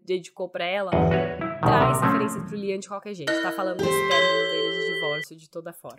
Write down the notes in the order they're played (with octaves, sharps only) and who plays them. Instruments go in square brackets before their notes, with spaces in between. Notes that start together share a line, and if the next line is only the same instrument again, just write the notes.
[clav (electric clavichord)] G1 E2 D#5 F#5
F#4 B4 C#5
E4
C2 B2 D#3
C3 A#4
F3 A3 C4 C#4
[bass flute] E4 [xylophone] A#4 D#5 F#6
[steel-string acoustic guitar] G4 C5 [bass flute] A4
[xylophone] C#5 C6 [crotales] B6 G7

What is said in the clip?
dedicou para ela, traz referências pro Liam de qualquer jeito. Tá falando desse término dele de divórcio de toda forma.